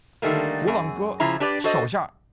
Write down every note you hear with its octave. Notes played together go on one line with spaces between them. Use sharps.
D3 D#3 G3 A3 A#3
F#2 G#4
C#3 F3 E4 A#5
D4 G4 B4 D5
F#4 A4 C5 D#5